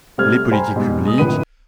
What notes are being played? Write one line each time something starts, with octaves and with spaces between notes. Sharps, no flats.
C3 G3 A3 C5 F6 G#6
C5 G5 G#5 A#5 B5
G#2 B2 G3
G#3 D#6
G1 F2 A2 B4 B5 D#7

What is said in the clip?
les politiques publiques.